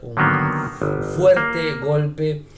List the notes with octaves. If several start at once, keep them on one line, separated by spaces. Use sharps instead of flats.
D3 D#3 F#3 A#3 B3
G1
A#3